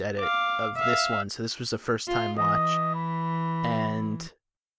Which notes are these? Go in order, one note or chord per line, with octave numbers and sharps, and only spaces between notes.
F5 D6
E5 F5
F4
E3 D#5
B5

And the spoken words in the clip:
edit of this one, so this was a first time watch. And